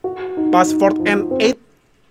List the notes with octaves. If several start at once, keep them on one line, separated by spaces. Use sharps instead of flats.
F#4
D#4
D#4
F3
C4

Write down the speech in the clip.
pas fourth and eight